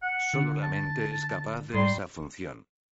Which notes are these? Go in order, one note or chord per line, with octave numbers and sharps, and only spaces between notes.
F#5
D3
A5
G#2 G3 C6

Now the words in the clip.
Solo la mente es capaz de esa función.